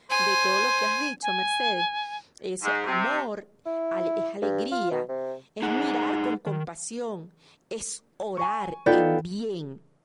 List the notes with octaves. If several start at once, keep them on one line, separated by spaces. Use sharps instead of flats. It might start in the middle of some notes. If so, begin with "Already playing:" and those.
C5 G#5
G#5
G#2
C3
E4
G2
F4
B2
C3
D#4 G#4 F#5
D#3
G#5 C#6
B3 D#4 F4 A4 D5 F5 G5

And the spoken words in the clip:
de todo lo que has dicho, Mercedes. Es amor, es alegría, es mirar con compasión, es orar en bien.